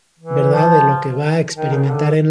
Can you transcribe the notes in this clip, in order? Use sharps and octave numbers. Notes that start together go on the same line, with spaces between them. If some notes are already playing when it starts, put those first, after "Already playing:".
E3
F3
D#3
C#3
D3